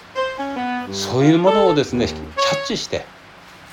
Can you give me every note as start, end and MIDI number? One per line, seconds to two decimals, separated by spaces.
0.16 0.33 72
0.37 0.54 61
0.56 0.82 59
0.87 1.10 43
1.21 1.42 65
1.46 1.73 69
1.89 2.28 39
2.37 2.65 73